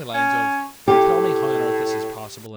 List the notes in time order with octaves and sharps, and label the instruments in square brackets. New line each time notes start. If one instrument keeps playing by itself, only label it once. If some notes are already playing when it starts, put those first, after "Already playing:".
[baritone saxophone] C#4
[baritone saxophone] A2 [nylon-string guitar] G4